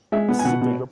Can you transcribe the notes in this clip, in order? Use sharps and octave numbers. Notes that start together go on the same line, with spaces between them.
G#3 E5
B3
G#5
B2 F#5
B2